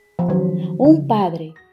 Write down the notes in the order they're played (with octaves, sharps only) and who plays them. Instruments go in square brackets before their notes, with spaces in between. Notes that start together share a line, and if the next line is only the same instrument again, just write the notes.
[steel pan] F3
[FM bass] D#3 [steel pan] F#3
[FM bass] D3
C#3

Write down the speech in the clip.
Un padre